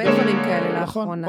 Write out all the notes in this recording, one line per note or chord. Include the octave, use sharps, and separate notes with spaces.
D3 G#3 A#3 C#5 E7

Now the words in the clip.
הרבה דברים כאלה נכון, לאחרונה.